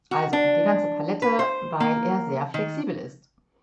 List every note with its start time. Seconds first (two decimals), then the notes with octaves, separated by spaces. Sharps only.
0.11 F#4
0.33 D4
1.22 B4
1.39 C5
1.80 A#3
2.54 D#3